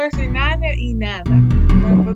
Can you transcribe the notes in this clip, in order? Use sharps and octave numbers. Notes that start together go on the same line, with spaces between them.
A#1
B2
D#1
F#3